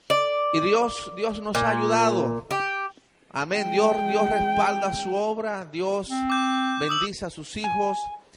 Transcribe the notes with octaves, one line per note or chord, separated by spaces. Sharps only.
D5
A#2
G4
G#3 G5
C4
D6 G6
D#6 E6 F#7
G#5